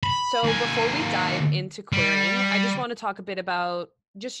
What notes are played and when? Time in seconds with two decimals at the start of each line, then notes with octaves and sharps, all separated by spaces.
0.03 B5
0.44 D#2 G#5
1.93 G3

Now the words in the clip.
So before we dive into Queering i just want to talk a bit about just